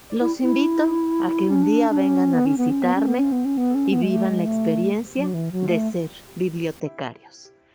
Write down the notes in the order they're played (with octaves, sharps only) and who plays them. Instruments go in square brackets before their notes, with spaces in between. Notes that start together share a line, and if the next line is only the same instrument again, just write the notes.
[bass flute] E4
E4
C#4
D4
D4
C#4
B3
C#4
B3
C#4
B3
C#4
B3
C#4
B3
C#4
B3
C#4
B3
G#3
A3
G#3
A3
F#3
E3
F#3
A3